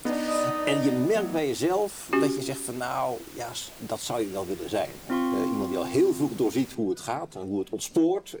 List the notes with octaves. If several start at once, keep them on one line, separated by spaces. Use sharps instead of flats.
B3 D4 D#4
D5 D#5
A2 F#3
C#4 F#4 G4
C4 F4 C6 C#6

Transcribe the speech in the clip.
En je merkt bij jezelf dat je zegt van nou, ja, dat zou je wel willen zijn. Uh, iemand die al heel vroeg doorziet hoe het gaat en hoe het ontspoort.